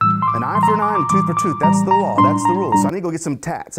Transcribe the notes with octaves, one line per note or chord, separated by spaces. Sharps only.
A2 E3 G3 E6
C6
D6
A2 E3 G3 C6
A#5
C6
D6
D6
A2 E3 G3 D6
D6
A2 E3 G3 A#5
A#5
A2 G3 D4 C6
A#5
A2 G3 D4 A#5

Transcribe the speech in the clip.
an eye for an eye and a tooth for a tooth. That's the law. That's the rule. So I need to go get some tats.